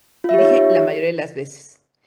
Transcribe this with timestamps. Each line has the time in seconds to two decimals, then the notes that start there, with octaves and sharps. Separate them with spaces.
0.24 F4
0.29 E5
0.34 G4
0.38 C#5
0.43 D#4